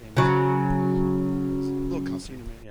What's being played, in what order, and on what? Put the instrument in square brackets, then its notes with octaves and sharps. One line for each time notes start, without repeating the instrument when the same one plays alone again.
[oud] C#3 F#3